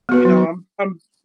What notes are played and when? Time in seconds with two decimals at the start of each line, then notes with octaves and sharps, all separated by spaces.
0.09 B3 F#4 B4
0.25 F#3